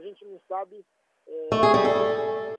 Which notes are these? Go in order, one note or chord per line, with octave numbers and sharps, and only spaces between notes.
A3
G#4
G3
A4